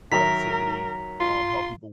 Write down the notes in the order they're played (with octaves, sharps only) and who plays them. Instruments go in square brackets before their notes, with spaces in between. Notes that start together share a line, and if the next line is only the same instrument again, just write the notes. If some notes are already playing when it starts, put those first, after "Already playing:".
[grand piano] D#3 F#3 E5 [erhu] A#4 [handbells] A#5 B6
[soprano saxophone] F4 [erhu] C6